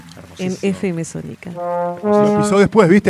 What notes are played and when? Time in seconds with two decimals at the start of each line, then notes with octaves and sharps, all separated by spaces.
1.55 F3
2.04 G#3